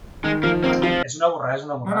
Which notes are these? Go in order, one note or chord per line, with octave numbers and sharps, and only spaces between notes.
D#3 G#3
F3 A#3
A#3 C4
F3 F4